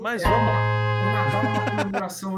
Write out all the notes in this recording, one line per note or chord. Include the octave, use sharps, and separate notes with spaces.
A2 G#4 C5 D#5 A#5 B5